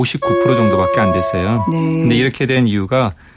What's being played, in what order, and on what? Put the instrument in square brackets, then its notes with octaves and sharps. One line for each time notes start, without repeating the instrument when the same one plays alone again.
[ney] F4 [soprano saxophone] C#5
[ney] E5
B5
C#4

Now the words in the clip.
59% 정도밖에 안 됐어요. 네. 근데 이렇게 된 이유가